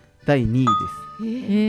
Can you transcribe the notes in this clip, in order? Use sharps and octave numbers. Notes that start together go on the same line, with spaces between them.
D#6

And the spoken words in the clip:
第2位です。えー。